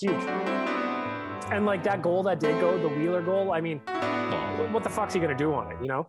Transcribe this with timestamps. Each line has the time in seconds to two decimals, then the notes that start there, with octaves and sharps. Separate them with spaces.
0.07 F#3 A3 C4
0.27 D4 F#4
0.34 G3
0.46 C4 E4
0.67 B3 D4
0.87 B2
1.06 A2
1.26 G2
1.45 G2
1.65 B2
1.77 C3
1.89 B2
2.05 A2
2.44 A3 C4
3.87 F#4
3.95 E4
4.02 A2 B3 D4
4.42 G2
4.81 F#2
4.93 E2
5.01 F#2
5.20 F#2
5.40 E2